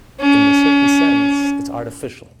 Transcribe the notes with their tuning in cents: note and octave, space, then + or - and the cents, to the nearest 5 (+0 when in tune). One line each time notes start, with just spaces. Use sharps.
C#4 +35